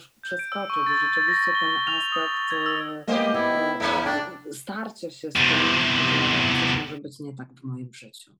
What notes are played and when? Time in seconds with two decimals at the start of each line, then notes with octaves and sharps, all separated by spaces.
0.24 G6
0.39 D7
0.52 E6
0.70 C#6
0.86 A6
1.12 A6
1.28 A#6
1.55 G7
1.87 F7
2.12 D#6
2.51 G#6
2.66 E6
3.07 G#3 A#3 B3 G4 C5 D#5
3.34 B3 E4
3.80 E2 G#3 A#3 C#4 E4
4.06 D4 G5
5.36 E2 C3